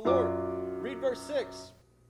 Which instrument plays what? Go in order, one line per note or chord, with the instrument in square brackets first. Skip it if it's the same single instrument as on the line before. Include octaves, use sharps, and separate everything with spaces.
[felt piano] F#2 F4 F#4 D5 D6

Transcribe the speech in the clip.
Lord. Read verse 6